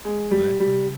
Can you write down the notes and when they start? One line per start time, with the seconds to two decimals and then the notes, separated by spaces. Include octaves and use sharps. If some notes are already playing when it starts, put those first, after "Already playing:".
0.05 G#3
0.31 G3
0.60 G3